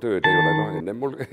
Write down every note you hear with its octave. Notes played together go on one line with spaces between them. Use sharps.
D#3 A5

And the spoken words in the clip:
tööd ei ole, noh, ennem mul